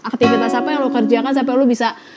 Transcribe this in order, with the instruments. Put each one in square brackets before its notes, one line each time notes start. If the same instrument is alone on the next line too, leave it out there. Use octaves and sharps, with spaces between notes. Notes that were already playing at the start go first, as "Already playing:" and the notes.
[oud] C#4 E4 F#4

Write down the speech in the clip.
Aktivitas apa yang lo kerjakan sampai lo bisa